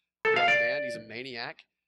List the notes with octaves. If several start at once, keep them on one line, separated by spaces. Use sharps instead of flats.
A4
F5
D5